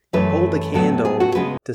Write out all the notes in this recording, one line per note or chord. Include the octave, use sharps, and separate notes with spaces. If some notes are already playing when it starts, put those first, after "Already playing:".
F#2 E3 A3 B4
A2 F#3 B3 A4
G#4
F#4
C#3 G#3 B3 B4